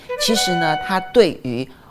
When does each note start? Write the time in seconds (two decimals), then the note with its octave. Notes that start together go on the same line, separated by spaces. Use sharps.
0.09 B4
0.18 D5
0.26 B4
0.35 F#5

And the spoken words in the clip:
其实呢，它对于